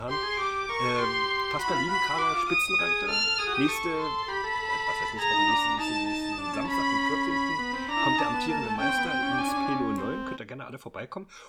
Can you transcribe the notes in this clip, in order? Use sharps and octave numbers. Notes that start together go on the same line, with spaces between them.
G4 C6
G#4
G4 D6
A#4 C#6
A4
G4 C6
F#4 B5
E4
F4
F#4 B5
F#4
F#4 D6
F4
D#6
G#4
A4 F6
A4
G#4 D#6
F#4
G4
A4 C#6
C6
G4 B5
A4
A4
A4
G#4 A#5
D#4
D4
D#4 A5
A5
D4
C#4
C#4 B5
B5
B3
C4
D4 A#5
E4
D#4
D4 A5
B3
A#3
A3
C#4 G5
C4
B3
C4 G5
C#4
D4
C#4 G#5
D4
C#4
D4
C#4
C4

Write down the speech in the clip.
haben. Ähm, fast Berlin, gerade Spitzenreiter. Nächste also was heißt nächste Woche, nächste, nächste, nächsten Samstag, den 14. kommt der amtierende Meister ins P09, könnt ihr gerne alle vorbeikommen.